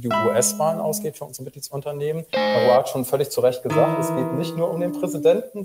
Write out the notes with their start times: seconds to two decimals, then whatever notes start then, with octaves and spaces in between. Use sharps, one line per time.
0.11 G#3 E5 B5
2.34 C5 G#5
3.70 D#3 E3 E4
4.78 D4